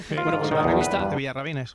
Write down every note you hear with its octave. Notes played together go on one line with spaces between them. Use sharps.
F4
G#2
D#3
E2
B4
G2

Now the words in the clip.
Sí, bueno, pues la revista de Villarrabines.